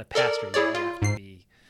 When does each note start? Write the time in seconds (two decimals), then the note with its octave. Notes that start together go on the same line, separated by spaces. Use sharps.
0.15 A4 A#4 D5
0.54 E4 G#4 C#5 D5
0.75 F4
1.02 G#2 C7